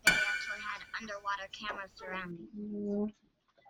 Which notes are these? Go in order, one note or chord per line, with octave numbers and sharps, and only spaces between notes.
F#6 G6 A6 C#7 D7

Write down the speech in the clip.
they actually had underwater cameras surrounding.